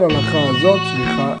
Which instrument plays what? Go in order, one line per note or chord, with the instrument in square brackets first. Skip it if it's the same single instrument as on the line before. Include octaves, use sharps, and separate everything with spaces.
[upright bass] A2 E3 [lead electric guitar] F#4
[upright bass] E3 A#3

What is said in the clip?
הלכה הזאת צריכה